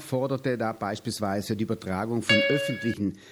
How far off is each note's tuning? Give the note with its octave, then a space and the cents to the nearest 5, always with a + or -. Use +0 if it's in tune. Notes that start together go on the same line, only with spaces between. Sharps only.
C#5 +10